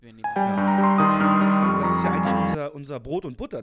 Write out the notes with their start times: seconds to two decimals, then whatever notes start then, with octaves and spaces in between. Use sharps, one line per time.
0.24 G#5
0.36 G3 G5
0.57 G2
0.68 A#5
0.78 G3
0.84 C6
0.98 D#3 D#6
1.20 G2 F6
1.41 G3 D#6
1.53 D#6
1.62 F2 C#6
1.83 F2 A#5
2.04 G3 G#5
2.25 F2 F5